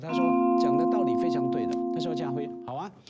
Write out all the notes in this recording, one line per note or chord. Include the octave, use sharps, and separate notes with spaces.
A#3 C4 F4 F5